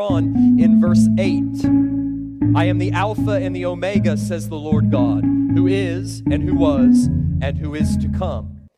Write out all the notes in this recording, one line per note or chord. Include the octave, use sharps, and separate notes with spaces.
A1 A2 C#4
B3
A3
A1 A2 A3
C#4
A1 A2 C#4
A1 A2 D4
A1 A2 C#4
A1 A2 G#3
A1 A2 G#3
D4
C#4
C#4
A1 A2 C#4
F#1 E2 C#3 D4
C#4
B3
F#1 E2 C#3
F#1 E2 C#3 G#3